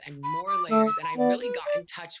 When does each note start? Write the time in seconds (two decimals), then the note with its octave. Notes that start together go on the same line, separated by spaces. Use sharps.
0.24 B5
0.47 D6
0.71 A3 E6
0.86 E6
1.03 B5
1.18 B3 D5
1.42 B4
1.66 D5